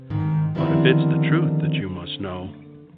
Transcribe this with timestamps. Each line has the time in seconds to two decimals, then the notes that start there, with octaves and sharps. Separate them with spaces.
0.10 G#2 D#3
0.55 D#3 F3 G3 B3 C4 E4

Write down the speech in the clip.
But if it's the truth that you must know,